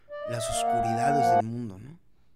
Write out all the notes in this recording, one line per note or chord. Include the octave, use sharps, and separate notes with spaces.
D5
D#5
E5
A#3 F5
F#5
A#3 G5
F#5
F3 F#5